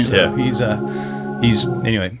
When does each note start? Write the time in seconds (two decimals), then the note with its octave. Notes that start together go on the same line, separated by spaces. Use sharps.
0.13 C#3 G#3 F4 G#4
0.51 F#4
0.69 F4
0.88 F#4
1.25 F#4
1.43 F4
1.62 B2 F#3 F4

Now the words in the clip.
So Yeah. he's uh he's anyway.